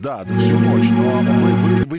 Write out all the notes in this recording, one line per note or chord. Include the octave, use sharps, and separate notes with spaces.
A2 F#3 A#3 G#5